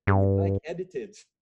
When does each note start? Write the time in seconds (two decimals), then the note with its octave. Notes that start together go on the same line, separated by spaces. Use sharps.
0.07 G2